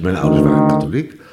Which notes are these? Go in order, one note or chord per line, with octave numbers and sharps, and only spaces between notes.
D2 D#3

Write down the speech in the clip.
Mijn ouders waren katholiek.